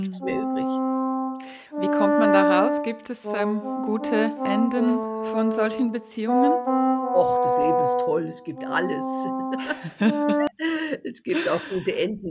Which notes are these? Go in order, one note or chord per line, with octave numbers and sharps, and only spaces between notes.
C4
D4
G#3
C4
D4
C4
A3
B3
C4
B3
C4
D4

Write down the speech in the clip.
nichts mehr übrig. Wie kommt man da raus? Gibt es ähm, gute Enden von solchen Beziehungen? Och, das Leben ist toll, es gibt alles. es gibt auch gute Enden.